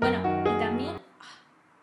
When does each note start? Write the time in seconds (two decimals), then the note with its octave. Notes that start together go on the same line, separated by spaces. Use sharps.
0.02 F#2 A#4
0.24 D#3 F#4
0.46 G#4